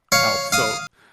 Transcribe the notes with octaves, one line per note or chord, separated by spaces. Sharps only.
C#5 F5
F5 D#6